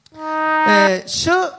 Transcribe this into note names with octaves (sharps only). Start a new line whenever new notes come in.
D#4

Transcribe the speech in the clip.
えー、主